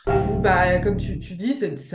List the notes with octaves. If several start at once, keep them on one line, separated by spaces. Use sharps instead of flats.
D1 C2 C3 G4 F5 G5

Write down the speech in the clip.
où bah, comme tu, dis, c'est